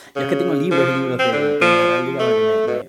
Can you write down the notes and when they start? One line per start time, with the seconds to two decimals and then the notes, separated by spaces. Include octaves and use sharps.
0.16 C#3
0.71 F3
1.19 C4
1.32 D3
1.62 F3
2.19 A3
2.67 B2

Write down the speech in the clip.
Yo es que tengo libros y libros del tema de la heráldica porque me, me,